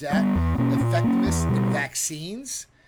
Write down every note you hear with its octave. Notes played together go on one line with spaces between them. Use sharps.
G3 B3
E2
B2 A#3 C#4
A#2
A#3 C#4
E2
B2 G3